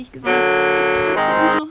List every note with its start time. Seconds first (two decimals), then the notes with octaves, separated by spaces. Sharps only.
0.25 D3 F#3 A#3
1.15 G#2 D#3 G#3 C4 D#4